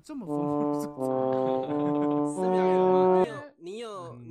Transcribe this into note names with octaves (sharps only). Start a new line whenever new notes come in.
D3
C3
D3
F#3